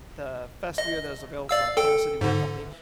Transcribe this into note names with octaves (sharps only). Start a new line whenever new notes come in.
D#5
D5 F5 E6
A4 G5
G#2 D3